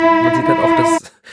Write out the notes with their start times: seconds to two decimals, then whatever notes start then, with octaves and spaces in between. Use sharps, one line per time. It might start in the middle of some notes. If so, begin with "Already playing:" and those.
Already playing: E4
0.41 E4